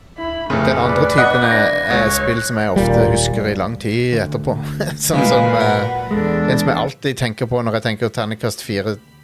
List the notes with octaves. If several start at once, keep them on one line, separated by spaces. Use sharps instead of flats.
E4 B5
F1 A2 C#3 A3
B4 D5
D#5 F#5 D#6 F#6
D4 A#6
C#2 C#5
D#1 A#2 G3
D2
A#2 E3 F#3 G#3 B4 F5
A#4 F#5
E2 G#3 D4 A4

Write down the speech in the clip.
den andre typen er, er spill som jeg ofte husker i lang tid etterpå. sånn som uh, En som jeg alltid tenker på når jeg tenker terningkast fire